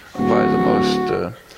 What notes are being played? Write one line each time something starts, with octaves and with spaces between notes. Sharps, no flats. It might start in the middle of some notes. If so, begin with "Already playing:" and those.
D1 F#4